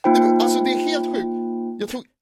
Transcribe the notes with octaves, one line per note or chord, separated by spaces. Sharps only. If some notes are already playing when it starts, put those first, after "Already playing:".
A#3 D#4 F4 C5 G5